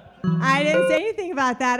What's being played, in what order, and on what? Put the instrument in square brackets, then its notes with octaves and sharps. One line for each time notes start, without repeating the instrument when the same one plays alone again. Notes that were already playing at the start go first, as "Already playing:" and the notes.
[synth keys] E3 F#3
[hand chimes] C5